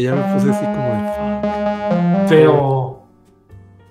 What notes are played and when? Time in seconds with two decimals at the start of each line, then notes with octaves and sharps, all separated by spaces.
0.12 F3
0.16 G3
0.48 G#3
1.43 G#3
1.66 G#3
1.91 F3
2.14 G3
2.38 C3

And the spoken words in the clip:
Ya me puse así como de fuck. Pero.